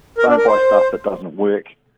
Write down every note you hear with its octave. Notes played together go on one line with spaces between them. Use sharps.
A#4
D4
A#4
C5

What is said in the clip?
Don't buy stuff that doesn't work.